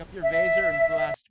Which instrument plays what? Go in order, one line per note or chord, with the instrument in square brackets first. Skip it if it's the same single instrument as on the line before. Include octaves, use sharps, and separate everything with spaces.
[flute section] E5